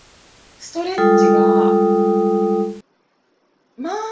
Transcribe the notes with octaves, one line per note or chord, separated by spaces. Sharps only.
G3 G#3 F4 A4 G5 D#6